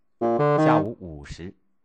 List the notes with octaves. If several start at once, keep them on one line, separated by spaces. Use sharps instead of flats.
A#2
D3
D#3